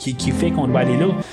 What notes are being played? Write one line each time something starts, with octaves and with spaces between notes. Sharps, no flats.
E2 G#2 C4
D3 E3 F3 G#3 F4 D5